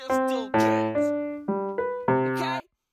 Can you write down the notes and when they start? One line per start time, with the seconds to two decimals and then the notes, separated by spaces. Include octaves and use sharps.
0.10 C4
0.54 A2
0.95 D4
1.48 G3
1.78 B4
2.08 C3